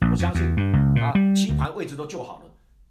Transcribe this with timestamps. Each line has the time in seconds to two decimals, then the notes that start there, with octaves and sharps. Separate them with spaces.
0.01 A#1
0.19 F2
0.35 E2
0.57 G2
0.73 C#2
0.96 A#2
1.15 G3
1.49 D2